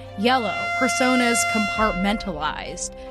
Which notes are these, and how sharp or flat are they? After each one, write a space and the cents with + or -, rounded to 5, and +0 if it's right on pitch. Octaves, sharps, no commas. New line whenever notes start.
F5 -20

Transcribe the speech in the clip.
Yellow, personas compartmentalized.